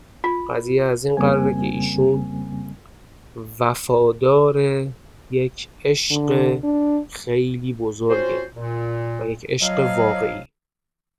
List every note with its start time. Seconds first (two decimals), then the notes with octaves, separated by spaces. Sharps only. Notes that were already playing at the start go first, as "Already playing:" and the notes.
0.24 F4
1.17 F2 C#3 G3 A#3 C4 G#5
6.11 D3
6.64 D4
8.09 C4 C#4 F4 F#4 C5
8.56 A#2
9.62 F3 F#3 D#5 F5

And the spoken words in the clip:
قضیه از این قراره که ایشون وفادار یک عشق خیلی بزرگه و یک عشق واقعی.